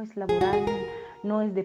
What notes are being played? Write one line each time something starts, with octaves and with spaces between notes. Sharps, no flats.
G#4
F#4
G#4
A#4